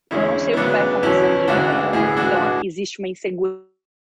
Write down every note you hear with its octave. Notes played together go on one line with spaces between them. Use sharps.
E2 D3 G#3 C#4 E4
E4
D2 C#3 F#3 B3 D4
E2 B2 F#3 C#4 E4
D2 C#3 E3 G#3 D4 F#4
A2 E3 G#3 E4 G#4
D4 F#4
B2 G#3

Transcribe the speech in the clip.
Eu não sei o que vai acontecer no dia de amanhã, então existe uma insegurança